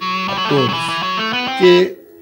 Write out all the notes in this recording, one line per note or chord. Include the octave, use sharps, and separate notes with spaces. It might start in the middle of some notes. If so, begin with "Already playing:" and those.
Already playing: F#3
G3
F#3
A3
G3
F#3
F#3
E3
E3
F#3
A3
B3
C4
E4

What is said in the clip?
a todos que